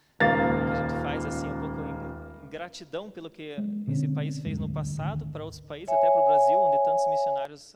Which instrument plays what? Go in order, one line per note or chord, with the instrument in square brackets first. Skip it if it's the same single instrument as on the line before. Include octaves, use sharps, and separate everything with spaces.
[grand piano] D#1 C#2 A#3 F5 A6
[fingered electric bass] G#3
B2 D3 C4 C#4
D1 E2 G2 G#3
A1 D2
G#1 D2
[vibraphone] C#5 E5 G#5